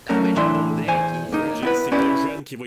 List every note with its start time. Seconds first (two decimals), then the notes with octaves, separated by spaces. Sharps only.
0.09 F#3 A3 A#3 C#4 A#4
0.36 A2 E3 D4 E4 E5 C6
0.88 E2 C5 G#5
1.32 A#3 D#4
1.63 B3 E4 B4
1.92 C#4 E4 G4 B4 D5